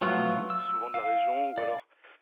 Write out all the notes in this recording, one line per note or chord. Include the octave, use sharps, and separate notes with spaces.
F3 F#3 A3 B3 F4
E6
F5
D5